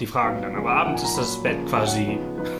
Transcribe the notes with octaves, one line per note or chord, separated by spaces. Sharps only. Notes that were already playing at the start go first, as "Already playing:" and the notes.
A#2 F#3 B3 D#4 F5
C#3 F3 G#3
A#2 F3 A#3 D#4 F#5
G#5
A#5
A#2 F#3 C#4 B5
C#3 F3 A#3
C#3 F#3 C#4 G#5
F#5
F#5
C#3 F3 B3 D#4
F3 B3 D#4 B4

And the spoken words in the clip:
Die fragen dann. Aber abends ist das Bett quasi